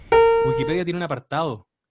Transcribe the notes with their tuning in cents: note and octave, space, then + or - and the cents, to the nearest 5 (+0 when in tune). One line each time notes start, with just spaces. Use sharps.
A#4 -30